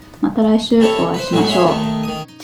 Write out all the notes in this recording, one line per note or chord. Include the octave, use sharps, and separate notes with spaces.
C3 E4 A4 C#5
B4 C5
A2 F#3 G#3 B3 F#4
E4 G#4 C#5 E5 B5 C6
D#2 D#3 A3
D#3 D#6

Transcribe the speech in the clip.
また来週お会いしましょう。